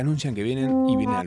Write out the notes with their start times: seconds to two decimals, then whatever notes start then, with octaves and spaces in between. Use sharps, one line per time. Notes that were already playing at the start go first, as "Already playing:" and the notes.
0.57 C4
1.06 B3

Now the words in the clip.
anuncian que vienen y vienen al